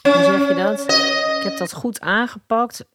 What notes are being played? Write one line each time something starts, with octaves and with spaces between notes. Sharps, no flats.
C#4
D#5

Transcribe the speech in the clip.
hoe zeg je dat? Ik heb dat goed aangepakt.